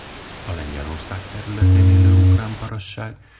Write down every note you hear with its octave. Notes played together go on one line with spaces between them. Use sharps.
F#2